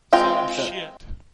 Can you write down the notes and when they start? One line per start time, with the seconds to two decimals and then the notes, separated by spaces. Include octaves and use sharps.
0.13 G#3 C4 F4 G5 A#5